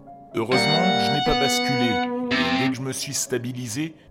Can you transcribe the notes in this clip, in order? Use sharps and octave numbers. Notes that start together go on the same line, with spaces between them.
G3 A#3 F#5
B3
C3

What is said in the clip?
Heureusement, je n'ai pas basculé et dès que je me suis stabilisé,